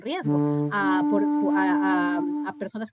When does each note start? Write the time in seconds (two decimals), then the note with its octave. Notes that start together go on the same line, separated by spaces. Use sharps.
0.23 D3
0.81 D4